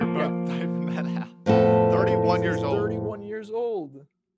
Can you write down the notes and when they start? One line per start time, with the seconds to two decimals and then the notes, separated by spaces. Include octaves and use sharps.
0.01 F3 A#3
1.46 F2 A2 B3 A4